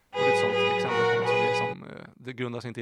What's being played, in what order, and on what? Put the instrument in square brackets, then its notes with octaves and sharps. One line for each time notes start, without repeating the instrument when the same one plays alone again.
[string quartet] G#2 F#3 G#4 B4
G#4 B4
A#2 F#3 F#4 A#4
G#4 B4